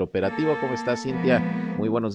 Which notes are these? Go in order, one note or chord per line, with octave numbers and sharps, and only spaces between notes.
A#3 A4
A#2 F3 G#3 A#3 B3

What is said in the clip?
operativo. ¿Cómo está Cintia? Muy buenos